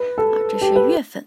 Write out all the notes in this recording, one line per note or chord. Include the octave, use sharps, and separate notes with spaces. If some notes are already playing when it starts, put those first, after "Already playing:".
Already playing: B4
A4
G4
B4